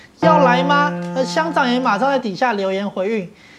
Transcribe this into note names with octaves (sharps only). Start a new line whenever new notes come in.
F3